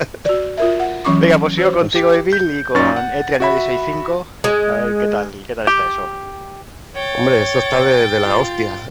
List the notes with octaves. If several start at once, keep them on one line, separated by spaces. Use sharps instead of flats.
F#4 D5
F4 A#4 E5
F#5
E3 F#3 C#4 C#6 D6
F#4 C5 C#5
G4
G6
F#2 C#4 D#4 C#6 A6
F#5
F#4 E5 B5
G#3
G4
C#5 G5 A6
F4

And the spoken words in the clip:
Venga, pues sigo contigo, Evil, y con Etrian Odyssey 5. A ver qué tal, qué tal está eso. Hombre, esto está de, de la hostia.